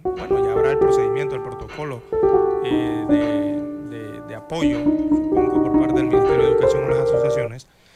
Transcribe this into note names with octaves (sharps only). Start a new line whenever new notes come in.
F#4
G4
A4
G4
A4
G4
F#4
D#4
D4
D4
D#4
D#4
G4
F#4
D#4
D#4
F#4
G4
A#4
A4
C5
A#4
D5